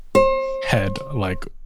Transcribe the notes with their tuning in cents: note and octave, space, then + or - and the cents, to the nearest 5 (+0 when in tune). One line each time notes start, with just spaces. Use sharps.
C5 +35